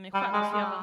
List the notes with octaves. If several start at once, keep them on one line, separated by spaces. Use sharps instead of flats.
G3
G#3
G#3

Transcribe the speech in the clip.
mig själv. Så jag Ja. bara,